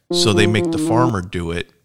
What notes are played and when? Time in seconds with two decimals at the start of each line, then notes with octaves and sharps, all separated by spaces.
0.10 F3
0.33 F3
0.58 F3
0.67 E3
0.77 D#3
0.86 E3